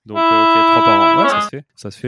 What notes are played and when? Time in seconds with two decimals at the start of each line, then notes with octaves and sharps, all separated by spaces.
0.15 E4
1.23 C#4
1.31 G#3